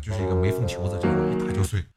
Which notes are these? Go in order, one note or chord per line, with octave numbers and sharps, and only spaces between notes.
A2
F#2
F2
F#2 D#3 F#3 A#3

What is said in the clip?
就是一个没缝球子，这货一打就碎。